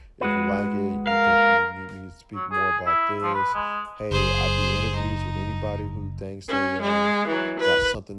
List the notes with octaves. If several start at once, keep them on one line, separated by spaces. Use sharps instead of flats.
G#3 F#4 B4
A#4 F5
F#3
G#4
E4
F3
B4
G#3
F#1 G#4 C5
D#4
C#4
G#3
E3 F#3
B4